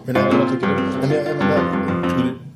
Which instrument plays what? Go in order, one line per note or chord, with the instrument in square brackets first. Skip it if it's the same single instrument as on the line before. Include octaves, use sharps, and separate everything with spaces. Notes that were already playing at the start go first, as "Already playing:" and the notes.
[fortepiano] G#2 [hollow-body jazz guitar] F4
[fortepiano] A#2 [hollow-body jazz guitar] C4
[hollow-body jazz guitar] F4
[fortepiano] G2 [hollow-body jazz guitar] F3
[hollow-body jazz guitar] C4
C3
F4
F4
[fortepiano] G2 [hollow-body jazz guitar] C3
[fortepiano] F2 [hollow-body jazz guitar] F4
[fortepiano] G2 [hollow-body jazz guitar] C3
[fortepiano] F2 [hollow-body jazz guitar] F3
[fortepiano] F2 [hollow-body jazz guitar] C4
[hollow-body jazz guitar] C3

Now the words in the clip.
Men även- Eller vad tycker du Magnus? Nej, men jag- även där, skulle-